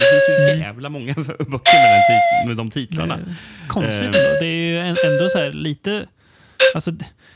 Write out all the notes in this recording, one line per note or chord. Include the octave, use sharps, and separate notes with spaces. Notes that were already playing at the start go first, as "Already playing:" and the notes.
C#5
F5
C#5
C5
C5